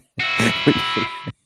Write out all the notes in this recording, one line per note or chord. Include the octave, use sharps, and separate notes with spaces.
E4 F#4